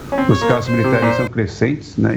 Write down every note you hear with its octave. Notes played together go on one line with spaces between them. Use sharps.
C#4
C4
C#5
A#3
C5
C3
A#2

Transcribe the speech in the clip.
os gastos militares são crescentes, né?